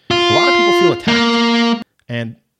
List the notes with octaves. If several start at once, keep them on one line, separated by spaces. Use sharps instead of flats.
F4
A#3